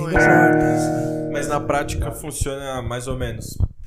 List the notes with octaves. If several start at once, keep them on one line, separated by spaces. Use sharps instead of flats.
A#2 D#3 F#5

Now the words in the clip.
abrindo né? portas. né? Mas na prática funciona mais ou menos.